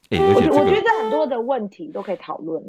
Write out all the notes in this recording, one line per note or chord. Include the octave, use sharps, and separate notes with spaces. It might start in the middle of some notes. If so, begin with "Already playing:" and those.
G4
G4
A4